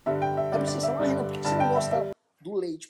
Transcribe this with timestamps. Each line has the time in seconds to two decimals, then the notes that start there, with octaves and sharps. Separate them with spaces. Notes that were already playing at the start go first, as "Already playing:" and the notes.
0.06 G2 D3 G3 E5
0.22 G5
0.37 E5
0.52 G2 D3 G3 D5
0.67 D5
0.83 E5
0.99 G2 D3 G3
1.45 G2 D3 G3 A5
1.60 G5
1.76 E5
1.91 E5
1.95 G3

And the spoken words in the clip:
Aí por isso vocês falam, ah, Renan, por que você não gosta do leite?